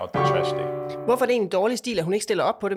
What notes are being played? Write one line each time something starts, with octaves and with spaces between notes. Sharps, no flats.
C#2 D3 F#4 G4 C#6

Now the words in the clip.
out the trash day. Hvorfor er det en dårlig stil, at hun ikke stiller op på det?